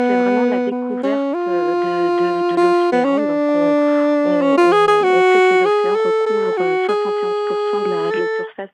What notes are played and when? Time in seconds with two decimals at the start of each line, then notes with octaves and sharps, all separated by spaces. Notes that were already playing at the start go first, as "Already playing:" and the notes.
Already playing: B3
0.71 B3
1.03 C#4
1.34 F4
2.57 F4
2.92 B3
3.05 C#4
3.19 D4
4.42 C#4
4.58 F4
4.72 G#4
4.88 G#4
5.03 F#4
5.65 G#4
5.95 A4
6.26 A4
6.57 F#4
6.89 G#4
8.11 A4